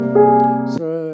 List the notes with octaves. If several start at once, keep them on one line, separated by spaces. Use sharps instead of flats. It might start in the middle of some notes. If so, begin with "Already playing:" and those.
Already playing: C3 G3 A#3
G#4